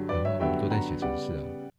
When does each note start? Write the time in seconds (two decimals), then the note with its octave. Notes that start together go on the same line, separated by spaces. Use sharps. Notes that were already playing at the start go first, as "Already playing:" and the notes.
Already playing: G2 D3 F#3
0.09 B4 D5
0.25 C#5 E5
0.40 G2 D3 F#3 B3 E5 G5
0.71 F#5 A#5
1.02 C#3 G3 B3 D5 F#5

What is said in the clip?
有啊，我们都在写程式啊。